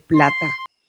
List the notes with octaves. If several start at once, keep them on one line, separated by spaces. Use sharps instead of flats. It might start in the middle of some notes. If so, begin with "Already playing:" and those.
C6